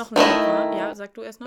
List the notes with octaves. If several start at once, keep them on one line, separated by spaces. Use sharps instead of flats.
D#3 A3 E4 D#5